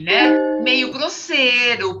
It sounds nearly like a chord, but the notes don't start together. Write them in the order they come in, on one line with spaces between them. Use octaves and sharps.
G4 D#5 D#4 C5